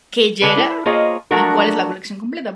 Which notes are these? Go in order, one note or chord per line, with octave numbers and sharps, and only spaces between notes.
D3 D4 G#4 B4
E4
A#3 F4 G#4 C5 C#5 D#5
F3 F#3 A3 D4 F#4 A#4